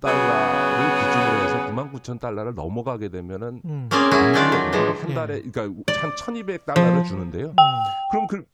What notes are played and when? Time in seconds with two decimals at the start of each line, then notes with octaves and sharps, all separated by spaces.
0.06 C#3 F#3 B3 G#4
3.91 A#3 C4 C#4 G#4 A#4 D5
4.11 F#3 C#4 E4 F#4 G#4
4.33 D3 D#3 A3 D4 F4 D5
4.52 F#3
4.73 E3 F3 G#3
5.88 D5
6.76 F3
7.58 G5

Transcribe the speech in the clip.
달러를 기준으로 해서 9만 9천 달러를 넘어가게 되면은 음. 안 주거든요. 한 예. 달에 그러니까 한 1,200달러를 주는데요. 음. 그럼 그